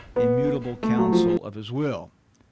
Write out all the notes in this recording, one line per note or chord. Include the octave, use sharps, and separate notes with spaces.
B3
A3
F#3
F3